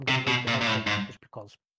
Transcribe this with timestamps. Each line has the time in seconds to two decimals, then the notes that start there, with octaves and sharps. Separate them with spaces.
0.08 C3
0.27 B2
0.48 A#2
0.61 A#2
0.67 A2
0.87 G#2